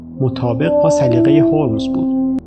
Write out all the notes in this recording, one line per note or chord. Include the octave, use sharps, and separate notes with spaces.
C4
D4
E4
C4